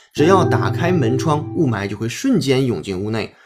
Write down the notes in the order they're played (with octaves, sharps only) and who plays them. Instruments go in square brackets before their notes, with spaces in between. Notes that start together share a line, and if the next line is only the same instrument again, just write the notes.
[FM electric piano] G#2 B2 E4 F#4 G4 G5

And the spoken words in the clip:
只要打开门窗，雾霾就会瞬间涌进屋内。